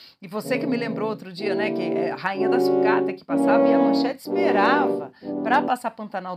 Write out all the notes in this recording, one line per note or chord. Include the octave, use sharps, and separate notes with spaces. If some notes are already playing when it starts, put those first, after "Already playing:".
C#3 E3 A#3
D3 A#3 E4 G4
D3 G3 C#4 F#4
G2 E3 A#3 C#4
B2 G3 A#3 D4 G4
E2 B2 G3 B3 D4